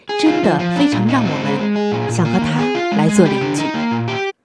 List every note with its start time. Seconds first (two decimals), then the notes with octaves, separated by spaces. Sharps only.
0.09 G#4
0.26 F4
0.43 F3
0.59 F3
0.76 D4
0.92 A#2
1.09 D#4
1.25 C4
1.43 G#3
1.59 G#3
1.76 G#4
1.92 A#2
2.09 A#2
2.25 A#3
2.42 D#3
2.59 G#4
2.75 F4
2.92 G#3
3.08 G#3
3.25 G4
3.41 D3
3.58 D#4
3.74 A#3
3.91 A#2
4.08 G4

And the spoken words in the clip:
真的非常让我们想和他来做邻居。